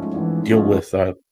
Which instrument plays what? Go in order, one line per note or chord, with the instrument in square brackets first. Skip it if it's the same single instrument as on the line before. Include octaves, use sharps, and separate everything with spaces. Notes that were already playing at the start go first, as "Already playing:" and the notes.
Already playing: [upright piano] G#1 G#2 F3 A3 C#4
[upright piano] G#1 [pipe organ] E3
[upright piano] G#2 F3 A3 C#4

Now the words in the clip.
deal with uh,